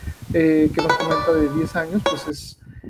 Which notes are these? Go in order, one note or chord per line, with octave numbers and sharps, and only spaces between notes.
A4
B4
C#5
D5
C#5